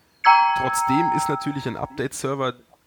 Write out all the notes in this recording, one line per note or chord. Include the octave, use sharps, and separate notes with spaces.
G5 A#5 E6 G#6 C#7